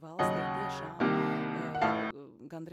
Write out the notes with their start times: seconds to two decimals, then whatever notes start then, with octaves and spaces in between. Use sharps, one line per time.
0.19 D#2 C#3 F#3 D#5 F#5
1.00 C2 C3 D#3 A#3
1.75 F#5
1.81 A1 A2 A3 F5 A5